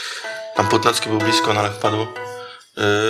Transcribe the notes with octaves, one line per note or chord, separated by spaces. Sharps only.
A3
E4 G#4 B4
A3
E4 G#4 B4
B3
F#4 A4 D#5
B3